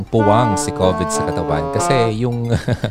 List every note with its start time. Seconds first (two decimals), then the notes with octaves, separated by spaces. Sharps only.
0.19 D4
0.50 D3
0.82 A3
1.13 D3
1.46 C#3
1.77 F3